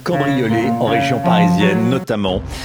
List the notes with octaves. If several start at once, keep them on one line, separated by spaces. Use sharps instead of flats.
C#3
A#2
C#3
F3
F#3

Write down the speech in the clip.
cambriolées en région parisienne, notamment.